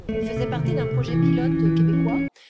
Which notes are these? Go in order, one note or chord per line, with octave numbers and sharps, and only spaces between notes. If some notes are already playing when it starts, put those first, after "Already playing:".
A3
A3
C3
D#3
A3
C3
C3
E3
C#4
E3
E3
E3
E3
C#4
C#4